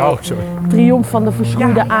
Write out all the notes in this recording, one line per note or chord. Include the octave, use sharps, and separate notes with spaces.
F3
A#2